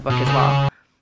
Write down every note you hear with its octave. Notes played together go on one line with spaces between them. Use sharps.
B2
C#3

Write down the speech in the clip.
book as well.